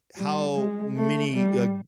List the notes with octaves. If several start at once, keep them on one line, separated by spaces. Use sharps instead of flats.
G3
G#3
A3
G3